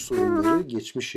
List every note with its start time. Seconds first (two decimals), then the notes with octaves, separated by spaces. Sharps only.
0.14 F#4
0.28 F4
0.36 D#4
0.43 E4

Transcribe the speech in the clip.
sorunları, geçmiş